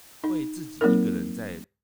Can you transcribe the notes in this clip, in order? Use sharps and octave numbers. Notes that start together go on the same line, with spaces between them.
D#4
F#3 A#3 C4 D#4 A#4